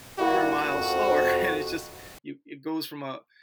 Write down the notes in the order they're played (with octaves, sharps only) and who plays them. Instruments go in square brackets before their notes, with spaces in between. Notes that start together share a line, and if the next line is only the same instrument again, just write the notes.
[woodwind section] G3 A#3 E4 [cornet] F#4
[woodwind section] F2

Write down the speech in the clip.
per mile slower, and it's just you, it goes from a,